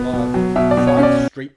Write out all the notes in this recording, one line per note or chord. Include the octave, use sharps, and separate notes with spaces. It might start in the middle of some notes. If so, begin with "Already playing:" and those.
Already playing: B3
B2
F#3
B2 E5
D5
B2
C#5
C#4
D5